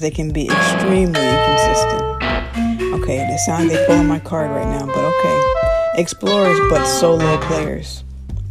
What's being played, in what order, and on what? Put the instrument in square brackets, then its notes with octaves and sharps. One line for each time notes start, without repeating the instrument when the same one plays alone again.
[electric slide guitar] G2 F3 D5 [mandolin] C#5 G#5
[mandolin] A4 [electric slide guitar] D#5
[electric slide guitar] A#2 B3 E5
[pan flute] A#3
F#4
F5
E4
C#5
D4
[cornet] A3
C5
E5
[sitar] C#5
G4
C4
D#3
D#2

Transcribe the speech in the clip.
they can be extremely inconsistent. Okay, they sounds like they pulling my card right now, but okay. Explorers, but solo players.